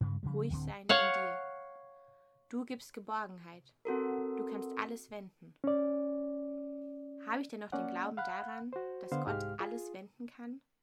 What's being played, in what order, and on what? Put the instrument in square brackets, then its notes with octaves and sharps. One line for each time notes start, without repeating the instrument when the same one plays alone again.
[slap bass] G2 C#3 G#3
C#3 F3 G3
D1 D2 D3 C4
[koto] C#5 F5 F#5
[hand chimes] C4 F#4 A4 A#4
[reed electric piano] C#4 D5
A#3 C#4 D5 F#5
F5 F#5 B5 F#6
F#4 C5
D3 B3 C5 F5 F#5 C6
C2 G#2 G#3 G4 F5 F6
F4 G#4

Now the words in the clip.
ruhig sein in dir. Du gibst Geborgenheit, du kannst alles wenden. Habe ich denn noch den Glauben daran, dass Gott alles wenden kann?